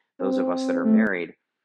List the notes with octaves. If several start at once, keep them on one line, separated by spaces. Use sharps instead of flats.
C4
A3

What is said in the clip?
those of us that are married,